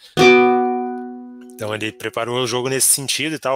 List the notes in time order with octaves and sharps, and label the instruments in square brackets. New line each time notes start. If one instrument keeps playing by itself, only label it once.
[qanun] B3 F#4 D6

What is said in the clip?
Né? Então ele preparou o jogo nesse sentido e tal.